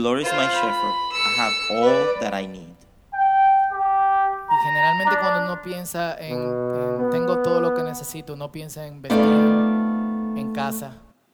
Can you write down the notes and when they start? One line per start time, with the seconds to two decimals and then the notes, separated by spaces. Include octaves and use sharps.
0.23 F4 C5
0.55 B5
1.12 E6 C#7
1.82 B4 D5
3.14 G5
3.72 G4
4.50 A#5
5.06 D4
6.29 B2
6.99 B3
9.10 A3 B3 C4 D#4 F4 D5